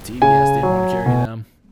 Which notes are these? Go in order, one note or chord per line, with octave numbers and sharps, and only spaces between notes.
C#3 G#5
F#3
B2